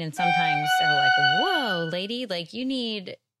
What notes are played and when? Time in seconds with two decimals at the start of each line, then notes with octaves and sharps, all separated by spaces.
0.18 F#5 G5
0.65 F#6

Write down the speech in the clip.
And sometimes they're like, whoa, lady, like you need,